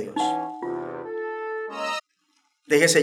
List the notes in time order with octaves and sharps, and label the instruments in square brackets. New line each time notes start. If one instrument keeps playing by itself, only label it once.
[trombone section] E3 C#4 [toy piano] D#4 F#5
[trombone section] E2 C3 [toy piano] F4
[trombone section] A4
[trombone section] G#3 A#3 C#4 [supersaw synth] D#5 A#5 E6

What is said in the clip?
Dios. Déjese